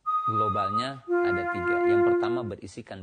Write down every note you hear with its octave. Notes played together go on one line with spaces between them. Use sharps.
D#6
F4